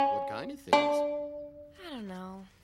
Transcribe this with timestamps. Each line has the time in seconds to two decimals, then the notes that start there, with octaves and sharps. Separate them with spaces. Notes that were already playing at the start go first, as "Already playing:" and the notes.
Already playing: C#4
0.73 D4